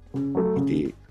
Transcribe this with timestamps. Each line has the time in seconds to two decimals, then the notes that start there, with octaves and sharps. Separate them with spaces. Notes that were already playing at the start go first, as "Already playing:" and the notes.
0.14 C#3
0.35 F#3 A3
0.56 C#3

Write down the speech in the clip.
este,